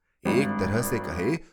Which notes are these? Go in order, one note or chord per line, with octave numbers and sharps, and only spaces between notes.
G#1 G2